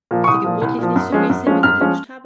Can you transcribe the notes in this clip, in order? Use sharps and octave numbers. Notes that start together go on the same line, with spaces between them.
A#2 F3
C#6
C2 D#6
A#2 F3
C2
A#2 F3
F#2
F3 G#3 C#4
F#2
F3 G#3 C#4
F#2 F6
F3 G#3 C#4